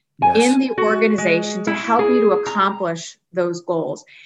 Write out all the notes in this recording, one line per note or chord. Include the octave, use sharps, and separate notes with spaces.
G#5
F#4
G#3
E4
G#4
A#5